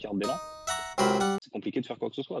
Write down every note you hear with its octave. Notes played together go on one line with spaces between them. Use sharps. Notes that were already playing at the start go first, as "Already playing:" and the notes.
D#4
E5 F#5 A#5 C#6
C#2 C3 F#3 A#4 C5 B5
G3 F#5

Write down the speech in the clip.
yards d'élan. C'est compliqué de faire quoi que ce soit.